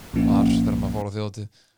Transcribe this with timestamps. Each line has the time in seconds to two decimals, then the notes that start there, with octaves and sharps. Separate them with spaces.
0.13 C2 A#2 F3 A#3 C#4